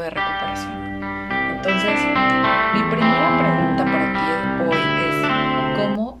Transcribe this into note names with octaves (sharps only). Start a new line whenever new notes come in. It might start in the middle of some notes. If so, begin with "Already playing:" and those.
G3 G4
G2
G2
G3
C2 G4
C2
E4
C2 D4
C2 C4
G3 A3
E2
E3 C4
E2
C2
G3
G3
C2
D2 E4
D2
D4
D2 C4
C3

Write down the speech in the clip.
de recuperación. Entonces, mi primera pregunta para ti hoy es, ¿cómo